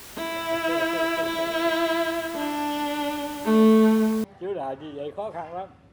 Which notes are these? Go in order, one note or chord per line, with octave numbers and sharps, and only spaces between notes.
E4
E4
D4
A3